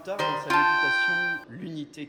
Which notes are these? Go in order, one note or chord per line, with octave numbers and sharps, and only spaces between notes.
D#3 G3 C5
F4 G5 A5